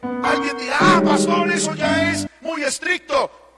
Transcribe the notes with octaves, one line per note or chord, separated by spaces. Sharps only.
B3
A#4 F#5 C#6 G6 C7 G7
D#3 G3 G#3 F#4 G4 C#5
G1 D4 E5 G7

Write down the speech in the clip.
Alguien dirá, ah, pastor, eso ya es muy estricto.